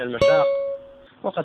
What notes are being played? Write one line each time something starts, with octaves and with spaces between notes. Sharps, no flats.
C#5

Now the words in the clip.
المشاق. وقد